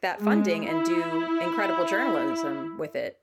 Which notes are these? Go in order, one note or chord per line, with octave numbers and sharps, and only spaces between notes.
G#3
E4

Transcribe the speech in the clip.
that funding and do incredible journalism with it